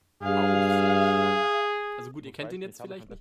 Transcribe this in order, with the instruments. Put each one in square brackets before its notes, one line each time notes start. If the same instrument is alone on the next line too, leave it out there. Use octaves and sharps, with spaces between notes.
[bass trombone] G2 [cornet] G#4 [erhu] F5